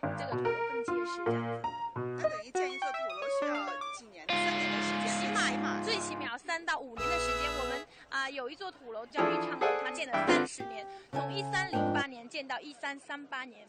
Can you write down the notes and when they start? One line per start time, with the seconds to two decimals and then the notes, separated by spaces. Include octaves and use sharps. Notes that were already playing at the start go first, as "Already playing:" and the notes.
0.03 G#1
0.32 B2
0.45 A#4
0.88 F4
1.26 A#2
1.64 A#5
1.96 B2
2.24 D#5
2.55 F#4
2.69 C#6
2.82 G5
2.94 E5
3.10 D#6
3.22 C#5
3.42 D4
3.55 F5
3.68 C#5
3.81 D6
4.30 G#2 F4
6.98 A#1 B3 G#4 B4 E5 E6
9.17 E3 F3 D4 E4 G#4 A4
9.61 G#4 A4 C5 D5 F#5 G#5
10.13 G2 E3 E5 G5
10.27 D3 C4 F4 B4
10.60 G4
11.13 C#3 A4 G#5
11.73 F2 G#2 B2 D4 A#4 G5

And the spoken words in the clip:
这个土楼更结实，这样子。那等于建一座土楼需要几年呢？三年的时间，起最起码最起码要三到五年的时间。我们啊、有一座土楼叫玉昌楼，它建了三十年，从一三零八年建到一三三八年。